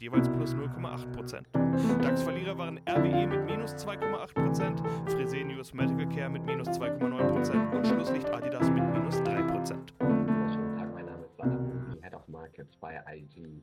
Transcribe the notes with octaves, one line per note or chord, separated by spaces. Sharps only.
C2 B2 E4
F2 C3 E3 D4
C4
A3
B3
B3
C4
F4
F2 D3 F3 E4
F4
G4
A4
A4
D2 C3 E3 A4
A4
A4
G4
F2 C3 E3
A4
F4
D4
B3
G2 D3 F3 C4
B3
A3
B3
A3
B3
C4
D4
D4
F2 C3 E3 E4
F4
D4
E4
G4
F4
E4
F4
F2 D3 F3 B3
A3
A3
C2 B2